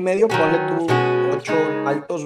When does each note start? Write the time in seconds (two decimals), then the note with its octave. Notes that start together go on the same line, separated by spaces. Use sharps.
0.30 D#3 F#3 C#4
0.88 B2 G#3 C#4 F#4
1.47 C#3 G#3 D#4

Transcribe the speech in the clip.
medio, ponle tú 8 altos,